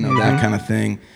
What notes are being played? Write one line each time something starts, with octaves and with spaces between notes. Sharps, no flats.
D6
B5
G5
F#5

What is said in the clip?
know, that kind of thing.